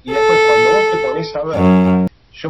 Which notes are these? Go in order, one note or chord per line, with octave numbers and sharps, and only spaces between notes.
A4
F#2